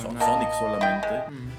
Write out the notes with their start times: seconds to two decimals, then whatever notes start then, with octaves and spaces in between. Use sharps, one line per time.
0.20 A#3 D#5 A5
0.81 E4 G5
1.03 G#3